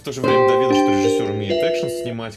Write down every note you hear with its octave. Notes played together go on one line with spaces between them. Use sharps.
G4 C5
D4 G5 G7
A#4
F4 B4 E5